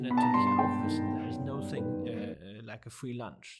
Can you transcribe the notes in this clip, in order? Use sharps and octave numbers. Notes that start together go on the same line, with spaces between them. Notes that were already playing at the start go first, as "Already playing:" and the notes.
Already playing: B2
B3 B5
A5
A#5
G2 C6
C6
G#3 G5
D#3
B3
F#2
G3
D#3 B4
A#3